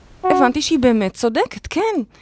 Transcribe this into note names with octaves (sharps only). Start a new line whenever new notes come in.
F#4